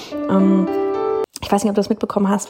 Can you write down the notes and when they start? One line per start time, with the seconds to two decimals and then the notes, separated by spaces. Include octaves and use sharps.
0.12 D4
0.39 E4
0.67 G4
0.94 A4